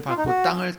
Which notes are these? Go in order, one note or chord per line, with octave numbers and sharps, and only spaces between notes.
F4
D#4
F#4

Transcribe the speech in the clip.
받고 땅을